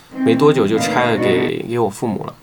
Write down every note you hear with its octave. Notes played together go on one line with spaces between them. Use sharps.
D#3 E3 C4
D2 A#2 D#4 B4 F5
B2 A3 B3 D4 D#4 F#4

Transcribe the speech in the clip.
没多久就拆了给给我父母了。